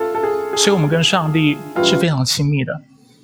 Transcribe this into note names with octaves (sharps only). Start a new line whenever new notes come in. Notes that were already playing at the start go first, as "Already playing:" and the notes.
Already playing: A3 F4 A4
A4
G#4
G#4
F#2 C#3 E3 G3 F4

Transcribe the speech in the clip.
所以，我们跟上帝是非常亲密的。